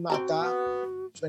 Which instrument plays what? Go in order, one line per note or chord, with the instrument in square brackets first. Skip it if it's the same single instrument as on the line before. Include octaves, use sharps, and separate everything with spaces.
[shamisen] C4 A5 A#5 [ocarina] F#4
[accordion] B3